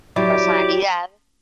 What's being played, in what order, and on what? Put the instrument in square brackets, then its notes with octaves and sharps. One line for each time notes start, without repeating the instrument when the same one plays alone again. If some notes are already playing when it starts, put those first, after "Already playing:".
[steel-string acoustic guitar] F#3 [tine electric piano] E4 D5 [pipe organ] G4 D6